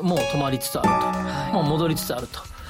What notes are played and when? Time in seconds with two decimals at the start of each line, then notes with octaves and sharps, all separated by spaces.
0.17 C#5 G#5
0.84 B1 F#3 G#5 A5 D6